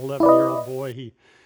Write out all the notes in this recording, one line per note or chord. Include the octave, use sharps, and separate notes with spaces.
E4 B4 D5 D#5